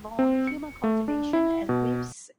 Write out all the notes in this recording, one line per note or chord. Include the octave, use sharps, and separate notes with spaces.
C4
C#7
A3
D4
E4
B2